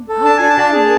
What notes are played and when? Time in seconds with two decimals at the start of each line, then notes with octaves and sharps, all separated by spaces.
0.09 A4
0.25 D4 A5
0.37 D4 G#5
0.50 A5
0.58 D4
0.73 G#4